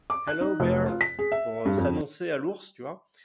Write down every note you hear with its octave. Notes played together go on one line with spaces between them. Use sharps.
D6
F#6
D#4
F1
F4
B6
G#4
E5
G2
F2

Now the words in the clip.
Hello bear, pour euh, s'annoncer à l'ours, tu vois.